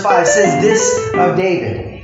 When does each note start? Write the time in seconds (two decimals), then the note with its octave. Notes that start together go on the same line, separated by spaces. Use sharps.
0.10 B4
0.27 D5
0.44 G2 E3 B3 D4 F5
0.71 A4
0.79 B4
0.97 A4
1.14 A2 E3 B3 D4 G4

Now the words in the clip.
5 says this of David.